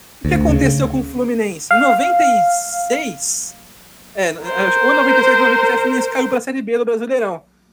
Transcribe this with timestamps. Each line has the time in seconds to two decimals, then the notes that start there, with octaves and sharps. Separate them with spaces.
0.25 D2
0.49 C#3
1.71 F5
4.43 A#4 C5